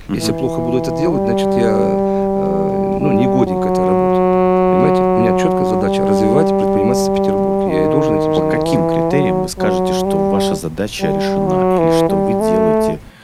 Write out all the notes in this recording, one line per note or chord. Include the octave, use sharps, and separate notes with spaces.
E3
G3
G3
F#3
G3
D#3
E3
F#3
F#3
G3
G3
F#3
E3
G3
A3